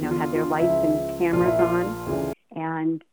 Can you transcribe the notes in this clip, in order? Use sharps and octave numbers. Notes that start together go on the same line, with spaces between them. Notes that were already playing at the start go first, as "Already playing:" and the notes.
Already playing: E2 D3 F3
F4
F4
C#2 C#3 F3 E4
A#1 A#2 F3 F4
E4
F4
D2 C#3 E3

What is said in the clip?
know, had their lights and cameras on. And